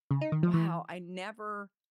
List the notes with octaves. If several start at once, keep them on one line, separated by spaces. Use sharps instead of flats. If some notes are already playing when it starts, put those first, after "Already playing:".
C#3
D#4
D#3
F3
E3